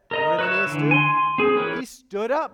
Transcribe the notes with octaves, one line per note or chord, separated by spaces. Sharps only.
A#4 D#5 A#5
B4 C#5 E5
D3 E3
G#5 C6
C4 G#4
E3 A#4 B4 C#5